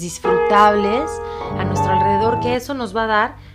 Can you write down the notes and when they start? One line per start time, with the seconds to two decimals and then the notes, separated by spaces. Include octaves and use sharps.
0.24 A#3 G#4
1.41 D2 G2 C#6
1.76 A5
2.15 E2 A2